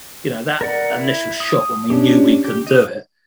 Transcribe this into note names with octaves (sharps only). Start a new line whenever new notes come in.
A#4 D5 F#5
E4
D#6
C#4 D4 G4
G4
D#5